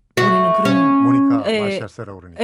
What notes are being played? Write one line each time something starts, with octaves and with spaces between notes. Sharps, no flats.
F#4 E5
C#4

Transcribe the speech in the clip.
버리는 그런 모니카 예, 마시아스라고 그러니까.